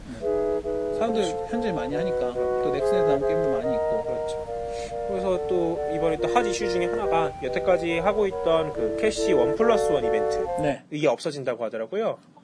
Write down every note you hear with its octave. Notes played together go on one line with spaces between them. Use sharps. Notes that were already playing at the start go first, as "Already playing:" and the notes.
D#4 G#4 B4 E5
D#4 G#4 B4 E5
A4 C5 F5 A5
A4 C5 F5 A5
F#4 B4 D#5 F#5
F#4 B4 D#5 F#5
G#4 C5 E5
G#4 C5 E5
A#4 D#5 F#5 A#5
A#4 D#5 F#5 A#5
A#4 D5 F5
A#4 D5 F5
A4 D5 F#5
A4 D5 F#5
F4 A#4 D5
F4 A#4 D5
G4 B4 D#5 G5
G4 B4 D#5 G5
A#4 C#5 F#5 B5
A#4 C#5 F#5 B5
E4 A4 D5
E4 A4 D5
F#4 A4 D5 F5
F#4 A4 D5 F5
C5 F5 A5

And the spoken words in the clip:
네. 네. 사람들 그렇죠. 현질 많이 하니까 그럼요. 또 넥슨에서 나온 게임도 많이 있고 그렇죠. 그래서 또 이번에 또 hot issue 중에 하나가 여태까지 하고 있던 그 캐시 one plus one 이벤트 네 이게 없어진다고 하더라고요.